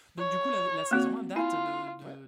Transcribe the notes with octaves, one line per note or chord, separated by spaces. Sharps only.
C#5
A#3 C4 F#4
E4 F4 G#5